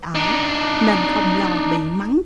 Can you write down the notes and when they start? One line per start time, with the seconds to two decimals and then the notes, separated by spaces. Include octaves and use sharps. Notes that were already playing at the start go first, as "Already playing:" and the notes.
0.15 D4 D#4